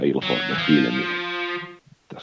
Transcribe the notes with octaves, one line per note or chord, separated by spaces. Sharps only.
F#3
E3
F3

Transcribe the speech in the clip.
Ilfordin filmi. Että